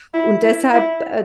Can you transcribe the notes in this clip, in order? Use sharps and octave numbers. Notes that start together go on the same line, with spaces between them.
E4
E4
E4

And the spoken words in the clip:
Und deshalb, äh,